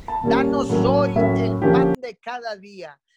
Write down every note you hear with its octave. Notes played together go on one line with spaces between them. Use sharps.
A5
A#2 G3 A#3 C#4
A2 F#3 A#3 C#4
A2 F#3 A#3 C#4 E5
D3 F3 A#3 C#4 G4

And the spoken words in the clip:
Danos hoy el pan de cada día.